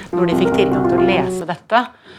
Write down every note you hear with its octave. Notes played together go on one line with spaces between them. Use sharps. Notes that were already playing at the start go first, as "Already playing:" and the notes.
F3
C2
A#4
C2
A#4
C2 F#4
F4
C2
F4
F#3